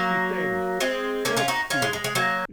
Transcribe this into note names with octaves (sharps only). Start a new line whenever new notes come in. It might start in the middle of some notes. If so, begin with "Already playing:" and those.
Already playing: F#3 A#3
G#3 C4
A#3 C#4
C#4 F4
D#4 F#4
C#4 F4
G#3
G#3
G#3
F#3 A#3